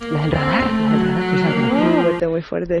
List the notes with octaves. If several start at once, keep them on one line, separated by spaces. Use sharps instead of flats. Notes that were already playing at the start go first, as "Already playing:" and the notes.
Already playing: A#3
C4
A3
F#3
F#3
A#3
F3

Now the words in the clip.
La del radar, la del radar, tú sabes Muy fuerte, muy fuerte.